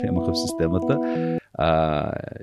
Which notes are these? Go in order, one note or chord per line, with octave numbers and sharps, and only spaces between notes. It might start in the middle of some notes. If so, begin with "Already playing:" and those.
Already playing: B3
E4
E4
B3
E3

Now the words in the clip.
приемаха в системата. А,